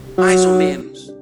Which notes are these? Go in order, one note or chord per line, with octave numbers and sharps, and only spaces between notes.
F#3